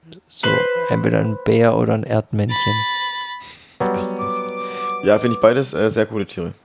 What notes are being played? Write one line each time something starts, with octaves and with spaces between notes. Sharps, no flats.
B4 C5
B5 A6
F#3 G3 B3
D6